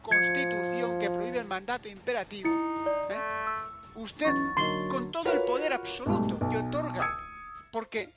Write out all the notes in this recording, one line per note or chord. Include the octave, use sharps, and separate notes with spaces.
F3 G#6 C#7
D#4 E4 C#7
D5
A3
E6
E2 F#3 C#4 D#4 C#6 A6
D3 F#3 A#3 D#4 C6
F4 F#4 A#4 B4 C#5 F#5
B1 G#2 G3 A3
B1
D#6 E6 G#6 C#7